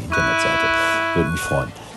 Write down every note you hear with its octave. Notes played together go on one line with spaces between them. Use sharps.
E4 C#6 F#6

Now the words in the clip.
Internetseite, würde mich freuen.